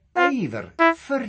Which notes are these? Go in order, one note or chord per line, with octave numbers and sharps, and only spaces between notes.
F4
E4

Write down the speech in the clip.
ywer vir